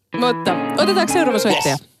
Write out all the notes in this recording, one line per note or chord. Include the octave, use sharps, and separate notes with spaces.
E3
A#2 D3 C#4 D#4 G#4
B2 G#3 D#5
D3 C#4 G#5
A#4 C5
F#5 A5 A#5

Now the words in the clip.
mutta otetaanko seuraava soittaja? Yes.